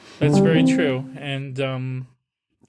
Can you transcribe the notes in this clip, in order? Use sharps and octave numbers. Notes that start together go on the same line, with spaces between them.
D3
G3
E3
C4